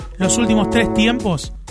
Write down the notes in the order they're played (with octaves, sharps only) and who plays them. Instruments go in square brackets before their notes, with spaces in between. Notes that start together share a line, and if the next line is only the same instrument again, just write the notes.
[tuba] A2 [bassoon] F#3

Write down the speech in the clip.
los últimos tres tiempos,